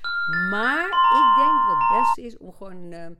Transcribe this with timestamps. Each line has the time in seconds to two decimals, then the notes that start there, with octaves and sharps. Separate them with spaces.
0.04 F6
0.33 A6
0.63 A6
0.93 C6
1.04 A#5
1.17 C6
1.81 A#5
1.90 A5
1.99 A#5